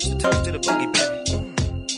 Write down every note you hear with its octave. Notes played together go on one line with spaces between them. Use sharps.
C4 C5 D#5 C6 F6
D#4 E5 G#5 A#5 F6
D5 E5 F#6